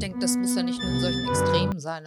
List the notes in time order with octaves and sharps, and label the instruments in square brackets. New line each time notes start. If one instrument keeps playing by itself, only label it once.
[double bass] B3
[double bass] C2 B3 [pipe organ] A6
[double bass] F#2 D3 [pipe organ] B4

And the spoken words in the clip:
denke, das muss ja nicht nur in solchen Extremen sein.